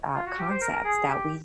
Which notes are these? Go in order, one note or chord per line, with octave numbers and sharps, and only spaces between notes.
F4
F#4
G4
C5
A#4
A#4
G#4
G4